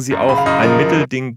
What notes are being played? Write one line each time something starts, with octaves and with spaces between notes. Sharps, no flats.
F#2
C#3 B5
F5
F#2 D#5
F3 A#4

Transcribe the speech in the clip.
Sie auch, ein Mittelding